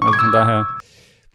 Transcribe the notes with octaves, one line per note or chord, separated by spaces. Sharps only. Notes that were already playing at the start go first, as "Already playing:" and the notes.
C#6
D6
G#6
E6